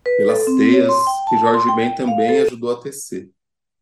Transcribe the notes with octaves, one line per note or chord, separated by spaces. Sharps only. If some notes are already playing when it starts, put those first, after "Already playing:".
B4
A4
C4
C#5
C6
G5
A5
C6
G5
F5
A4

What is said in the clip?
pelas teias que Jorge Ben também ajudou a tecer,